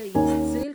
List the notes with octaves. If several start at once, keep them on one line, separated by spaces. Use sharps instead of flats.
D#2 D#3 A#3 C#4 G#5